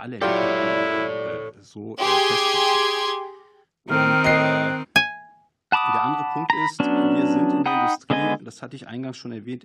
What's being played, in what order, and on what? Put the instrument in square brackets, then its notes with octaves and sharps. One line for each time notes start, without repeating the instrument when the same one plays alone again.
[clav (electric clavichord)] F#3 F4 G4 [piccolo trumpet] E4 [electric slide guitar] A4 C#5 [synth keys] D5
[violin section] G4 G#4 C6 G#6
[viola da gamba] D#3 C4 [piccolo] F6
[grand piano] D#5 C7 [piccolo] F#6
[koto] G#5
[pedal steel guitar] F#5 A5 B5 D6 D#6
A#5 B5
F#3 B3 C#4 D4
D#4 F#5 G5 B5 D#6
D3 G#3 B3 D#5 G#5